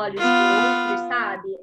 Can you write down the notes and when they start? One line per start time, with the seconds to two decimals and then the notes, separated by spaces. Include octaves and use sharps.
0.17 B3 F4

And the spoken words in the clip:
olhos de outros, sabe?